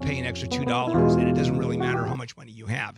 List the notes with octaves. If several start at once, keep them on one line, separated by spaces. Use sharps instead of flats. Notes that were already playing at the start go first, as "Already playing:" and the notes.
Already playing: F2 C3 F3 C#4
B3
B3
E4
E2 B2 G#3 F4
F#4
G4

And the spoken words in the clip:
pay an extra two dollars? And it doesn't really matter how much money you have.